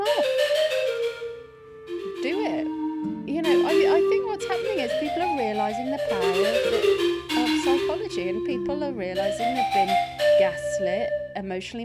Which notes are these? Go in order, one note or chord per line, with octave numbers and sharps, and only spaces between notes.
D5
C5
D5
D#5
C5
A#4
A#4
F4
G4
F4
D#4
F4
G4
A#4
A#4
C5
D5
D#5
F5
G#5
G5
G5
F5
D#5
D5
A#4
G4
G4
D5
C5
A#4
G#4
G4
F4
D#4
D#4
F4
G4
F4
D5
D#5
F5
G5
G5
F5
D5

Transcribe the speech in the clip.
off. Do it. You know, I, I think what's happening is people are realizing the power of, the, of psychology and people are realizing they've been gaslit emotionally